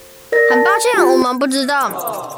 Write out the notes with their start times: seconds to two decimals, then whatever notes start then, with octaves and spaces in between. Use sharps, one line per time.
0.32 A#4 D5 A#6
0.52 A5
0.94 F4 G4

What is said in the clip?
？”“很抱歉，我们不知道。